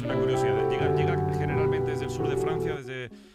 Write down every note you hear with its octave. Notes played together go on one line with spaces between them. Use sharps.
D4
C2 C3 G3 C4 E4
E4 G4
F#4 A4
G1 F#2 D3 G3 F#4 A4
B1 B2 G3 G4 B4
E2 B2 G3 F#4 A4
F#4 A4
F#4 A4